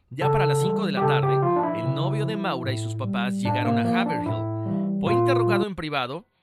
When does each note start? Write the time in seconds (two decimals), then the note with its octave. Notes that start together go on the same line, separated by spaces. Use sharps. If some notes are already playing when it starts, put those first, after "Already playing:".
0.21 C#3 A4
0.61 E3 G3
0.97 G4
1.02 C#3 A4
1.23 G4
1.43 F3 F4
1.56 D4
1.63 E4
1.83 C#3
2.24 F3
2.64 A2
3.04 G3
3.44 A2 D4
3.65 A#3
3.84 F3 A#3
4.06 D4
4.26 A2 E4
4.66 E3 G3
5.06 A#2 F4
5.47 G3